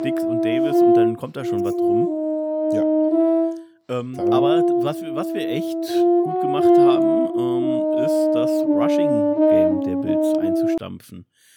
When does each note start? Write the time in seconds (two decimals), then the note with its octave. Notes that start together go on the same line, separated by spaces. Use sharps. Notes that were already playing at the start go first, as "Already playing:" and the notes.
Already playing: E4
0.69 F4
1.38 F4
1.73 F4
2.07 D#4
3.12 E4
4.16 F4
4.85 E4
5.88 F4
6.23 F#4
6.58 F4
6.93 E4
7.28 F4
7.62 D#4
8.66 D4
9.36 D#4
9.71 C#4
10.04 D#4
10.40 E4